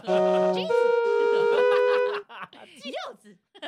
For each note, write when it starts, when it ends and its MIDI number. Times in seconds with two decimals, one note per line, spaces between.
0.08 0.63 54
0.08 0.50 75
0.70 1.56 70
0.70 0.98 71
1.04 2.18 68
1.57 2.06 71